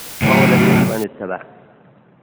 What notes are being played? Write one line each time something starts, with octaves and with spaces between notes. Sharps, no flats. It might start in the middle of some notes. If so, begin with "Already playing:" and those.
A2 C#3 F#3